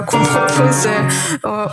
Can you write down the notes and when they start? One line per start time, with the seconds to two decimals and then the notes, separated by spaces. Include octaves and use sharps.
0.13 D3 A#4
0.33 G3
0.55 C#3
0.76 F#3
0.97 C#3